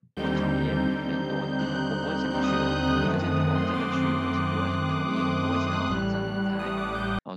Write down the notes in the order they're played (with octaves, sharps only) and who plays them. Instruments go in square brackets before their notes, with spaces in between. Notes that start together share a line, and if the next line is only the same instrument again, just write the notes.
[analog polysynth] D#2 D3 G3 C4 D#4 G6
D#2 D3 G3 C4 D#4
D#2 D3 G3 C4 D#4 F#6
D#2 D3 G3 C4 D#4 G6
D#6
F#6
G6
F#6
F#2 D#3 A3 C4 D#6
F#6
D#6
C6
F#2 D#3 A3 C4 D6
F#2 D#3 A3 C4
F#2 D#3 A3 C4 C6
D6
D#6
F#6
A1 A2 G3 F#6
A1 A2 G3 D#6
D6
G6